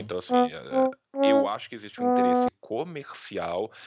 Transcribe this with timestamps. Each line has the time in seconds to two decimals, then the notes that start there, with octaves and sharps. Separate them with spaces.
0.31 B3
0.73 C4
1.16 C#4
2.00 B3